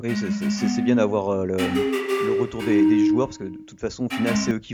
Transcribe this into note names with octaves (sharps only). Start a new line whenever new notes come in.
G#3
G3
G#3
B3
C4
G#4
G4
G4
D#4
C4
G#3